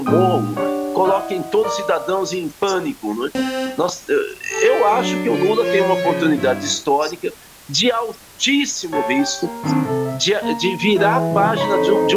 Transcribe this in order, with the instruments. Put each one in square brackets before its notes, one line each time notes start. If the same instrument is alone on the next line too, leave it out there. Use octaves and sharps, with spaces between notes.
[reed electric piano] A#2 G#3 G5 D#6
D4 G4 C#5 F#5
E4 D#5 F#5
A#4 D5
[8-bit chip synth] C4
[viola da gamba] G4 A4
F#3 D4
D3 F4 D5
F3 C#5
C#3 F3
G2 E4
[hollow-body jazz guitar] G4 C#5 [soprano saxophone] A5
[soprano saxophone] G5
A#3
[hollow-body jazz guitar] D#3 C4 D4
[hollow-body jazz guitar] C3 [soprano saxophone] A4
[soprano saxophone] E5
[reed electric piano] A#3 A#5
[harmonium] E3 [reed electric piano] E4 G#4
[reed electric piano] C#3 F3 G#3
[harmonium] F2 D#4 [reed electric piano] C#5 B5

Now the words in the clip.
um morro, coloquem todos os cidadãos em pânico. Né? Nós, eu acho que o Lula tem uma oportunidade histórica de altíssimo risco de, de virar a página de, de